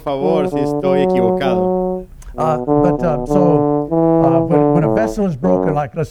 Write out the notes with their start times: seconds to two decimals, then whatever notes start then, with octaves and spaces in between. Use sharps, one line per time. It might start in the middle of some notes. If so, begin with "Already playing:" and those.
0.21 F#3
0.51 D3
0.83 F#3
1.43 F#3
2.37 B2
2.67 D3
2.98 B2
3.28 D3
3.90 E3
4.51 D3
4.82 A2
5.44 F#2